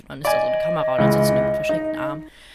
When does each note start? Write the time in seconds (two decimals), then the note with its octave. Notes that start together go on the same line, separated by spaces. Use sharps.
0.25 D5 D#5 G#5
0.98 C#2 E3 G#3
1.69 D#4